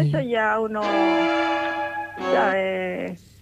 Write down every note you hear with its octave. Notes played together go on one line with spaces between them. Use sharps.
E4 D5 F5 G#5
F#3 C4 C#5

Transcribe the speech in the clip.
eso ya uno, sabe,